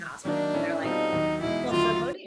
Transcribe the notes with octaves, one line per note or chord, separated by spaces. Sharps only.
D#3 F#3 A#3 D4 D#4
A2 E3 A3 C#4
B2 G3 C4 D#4 F4 A4
D#2 D#3 F#3
E2 B2 G#3 E4
D#2 D3 F#3 A3 F4